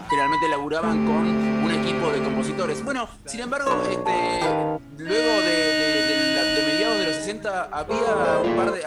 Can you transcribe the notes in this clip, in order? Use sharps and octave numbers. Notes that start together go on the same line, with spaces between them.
B5
D2 C3 A3 G4
B1 D4 C#5
A#1 A5
D#3 G4 B4 F5
D#4 F#6
A3 G#4 A#4 C5
E2 G3
C5
A#3 F4
C5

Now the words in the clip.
generalmente laburaban con un equipo de compositores. Bueno, sin embargo, este, luego de, la- de mediados de los 60 había un par de,